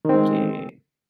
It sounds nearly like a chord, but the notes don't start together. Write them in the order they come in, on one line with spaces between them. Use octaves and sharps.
D#3 C4 G#3